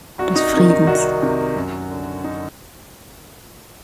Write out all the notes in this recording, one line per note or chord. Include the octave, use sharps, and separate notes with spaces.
C2 F#4
D#4
C3 D#3
D#4
C2 F#4
C3 D#3
F#2
D3
D#4